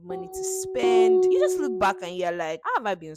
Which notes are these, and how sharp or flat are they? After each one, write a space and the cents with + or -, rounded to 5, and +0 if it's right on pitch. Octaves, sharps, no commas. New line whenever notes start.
F#4 +35
F#4 -5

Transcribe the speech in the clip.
money to spend, you just just look back and you're like, how have I been